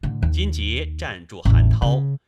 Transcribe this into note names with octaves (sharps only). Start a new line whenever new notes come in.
A2 D3
D#2
A1 E2
C#3